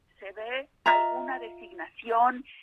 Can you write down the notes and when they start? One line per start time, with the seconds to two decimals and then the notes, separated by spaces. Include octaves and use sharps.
0.86 F4 D#5 E5 A#5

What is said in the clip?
se ve alguna designación